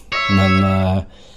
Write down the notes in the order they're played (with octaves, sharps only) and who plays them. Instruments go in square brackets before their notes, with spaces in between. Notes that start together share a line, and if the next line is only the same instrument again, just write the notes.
[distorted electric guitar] C#5 [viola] E5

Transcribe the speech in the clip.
men, eh,